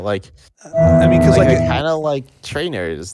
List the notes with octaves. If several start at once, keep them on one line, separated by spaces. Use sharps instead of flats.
E2 A2 D#3 E5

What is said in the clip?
Like, I mean, because like, like, kind of like trainers.